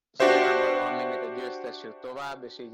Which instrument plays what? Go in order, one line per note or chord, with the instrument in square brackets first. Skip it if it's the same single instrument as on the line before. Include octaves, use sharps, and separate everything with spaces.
[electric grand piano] D4 F#4 G4 C5 E5